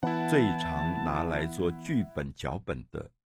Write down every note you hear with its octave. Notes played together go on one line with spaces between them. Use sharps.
E3 B3 E4 F#5 A5